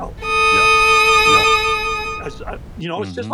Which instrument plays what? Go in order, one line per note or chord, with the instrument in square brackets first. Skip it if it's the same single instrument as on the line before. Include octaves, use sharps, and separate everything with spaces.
[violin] A4 D#6